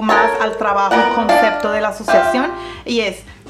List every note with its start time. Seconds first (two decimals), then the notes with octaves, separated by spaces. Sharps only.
0.09 A4 A#4 C#5 A5
0.91 B3 A#4 D5 F#5
1.29 D4 D5 F5 A5
2.08 F4 G4 E5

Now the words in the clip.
más al trabajo y concepto de la asociación. Y es